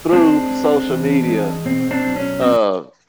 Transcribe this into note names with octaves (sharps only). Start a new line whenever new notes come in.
G#3 C4 D4
G#3
E3
G#3
B2 C4
C4 D4
F#3
C#4
C4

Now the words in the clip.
through social media. Uh,